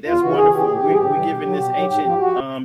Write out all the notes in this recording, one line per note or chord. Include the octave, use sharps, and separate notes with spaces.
E2 F4
C#3 E3 F#4
E2 G#4
C#3 E3 G4
G#4
A2
G4
E3 G3
G#4
A2 G4
E3 G3
B2
F#3
F#4
B2 G4
F#3
G#2 G4
F3 G4
F#4